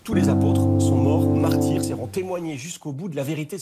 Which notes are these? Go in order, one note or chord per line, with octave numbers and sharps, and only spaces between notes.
G2 D3 C4 E4